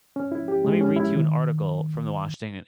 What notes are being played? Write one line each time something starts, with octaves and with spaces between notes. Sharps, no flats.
C#4
E4
G4
G#3
C#4
E4
D#3